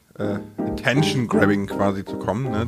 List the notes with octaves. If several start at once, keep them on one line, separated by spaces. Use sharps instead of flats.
G#2 F3 A#3 D#4 G4
G#2 F3 A#3 D#4 G4
G2 D#3 G#3 D4 G4
G2 D#3 G#3 D4 G4
G3 C4 D#4 A#4
G3 C4 D#4 A#4
C4 D#4 G4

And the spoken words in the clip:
äh, Attention-Grabbing quasi zu kommen, ne?